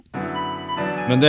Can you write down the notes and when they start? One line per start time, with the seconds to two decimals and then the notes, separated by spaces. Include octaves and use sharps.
0.14 F#2 D3 F#3 B3 E4
0.35 B5
0.68 B5
0.76 E2 D3 F#3 B3 D4 A5
0.97 G#5